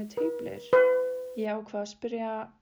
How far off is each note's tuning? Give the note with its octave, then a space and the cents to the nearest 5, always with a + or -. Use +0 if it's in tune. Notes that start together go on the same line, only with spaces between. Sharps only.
B4 -45
B4 +40